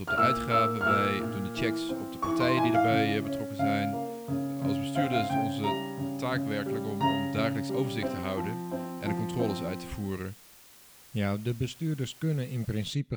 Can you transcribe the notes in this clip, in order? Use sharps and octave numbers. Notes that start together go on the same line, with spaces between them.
F6
A#2 E6
A#3 E6
F6
A#2 E6
A#2
E3
C4
E3 C#6
C6
E3 G#5
F5
C#3
C#4
C#3 F5
A#3
C#3
C#3
C4 F5
F5
C#3 G5
G3 A#5
C#3
C#3
G3
C#3 A#5
C#3
G3
C4
F3
C4
F3
C4